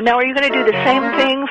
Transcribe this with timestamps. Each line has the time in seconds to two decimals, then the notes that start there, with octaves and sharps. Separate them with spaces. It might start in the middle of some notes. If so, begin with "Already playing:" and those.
0.49 D#4 F#4 A4 E5 F5
0.71 F#2 C#3 F#3 F#4
0.87 F#3 G#3 C4 C6
1.00 A#3
1.12 G3 G#3 E4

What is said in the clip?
Now, are you going to do the same thing